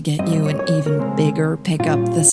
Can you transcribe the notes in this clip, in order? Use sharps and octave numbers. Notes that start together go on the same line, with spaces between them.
G2 G3 C4 D#5
D#5
C#5
C#5
A#4
C#3 G#3 C4
A#2 G3 C#4 F4